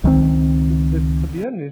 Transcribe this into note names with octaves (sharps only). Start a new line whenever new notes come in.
C#2 D#3 G3 C4